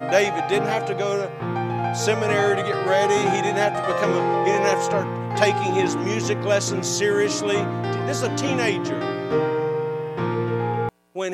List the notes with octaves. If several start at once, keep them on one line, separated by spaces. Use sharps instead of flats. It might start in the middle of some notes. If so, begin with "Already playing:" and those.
Already playing: C3 D#3 D#5 F5
G5
G#5
G5
C3 D#3 F5
G5
G5
A#2 F3
G5
G#5
F5
G5
A#4
D5
F5
C3 D#3 D#5
G5
F5
D#5
G4
G#4
A#4
C3 F3 G#5
G5
G#5
F5
G5
D#5
D5
C5
C3 F3 A#4
G#4
D5
D5
C5
A#4
C5
A#2 F3
G#4
G4
G4
D4
A#2 F3 D4
D4
C4
C3 F3
D4
D#4
D#4
A#2 F3 F4
G4
F4
D4
C3 F3
D#4
G4
C3 D#3 A#4
A#2 F3 A#4
A#4
A#4
G#4
A#4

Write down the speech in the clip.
David, didn't have to go to seminary to get ready. He didn't have to become a, he didn't have to start taking his music lessons seriously. This is a teenager. When